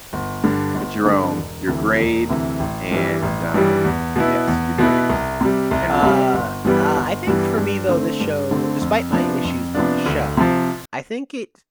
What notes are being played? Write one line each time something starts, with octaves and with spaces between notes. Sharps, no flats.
G1
G2 D3
G1
G2 D3
E1
D2 C3 E3
E1
D2 C3 E3
A1
G2 E3 G3
A1
G2 E3 G3
E2
B2 B3 E4
E2
B2 B3 E4
C2
C3 G3
C2
C3 G3
G1
G2 E3 G3 B3
G1
G2 E3 G3 B3
G2
D3 A3 C4
G2
D3 A3 C4
F2
C3 F3 B3 D4
F2
C3 F3 B3 D4
D2
C3 F3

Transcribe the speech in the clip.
But Jerome, your grade and um, yes, your grade and why? Uh, uh, I think for me though, this show, despite my issues with the show, I think it